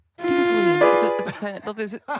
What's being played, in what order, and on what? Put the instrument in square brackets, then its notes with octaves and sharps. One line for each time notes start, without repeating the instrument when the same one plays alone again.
[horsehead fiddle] F4
[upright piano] G#4 B4 D5